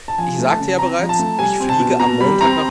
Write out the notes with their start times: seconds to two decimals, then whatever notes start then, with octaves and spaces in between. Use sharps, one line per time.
0.08 A5
0.18 F3 G#5
0.38 A3
0.49 A5
0.59 C#3
0.79 C4 A#5
0.99 F3
1.09 A5
1.19 A3
1.39 G3 G#5
1.60 C4
1.69 A5
1.80 B2
2.00 B2 A#5
2.20 G3 B5
2.41 C4 A#5